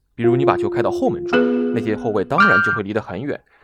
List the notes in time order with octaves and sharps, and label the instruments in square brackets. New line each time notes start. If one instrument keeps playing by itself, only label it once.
[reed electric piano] F4
[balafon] B3 G#4 B4
[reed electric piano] D6 F6 G6